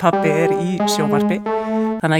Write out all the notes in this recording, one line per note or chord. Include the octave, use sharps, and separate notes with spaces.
G3
G#3
A3